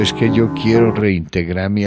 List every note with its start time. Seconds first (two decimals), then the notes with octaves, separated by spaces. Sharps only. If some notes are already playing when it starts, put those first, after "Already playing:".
Already playing: D#2 C#3 F#3
0.27 D#2 C#4
0.74 C#3 F#3 F4